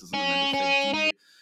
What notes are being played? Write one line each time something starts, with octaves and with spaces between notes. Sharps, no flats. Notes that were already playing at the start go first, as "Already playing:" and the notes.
C#4
C#4
D#4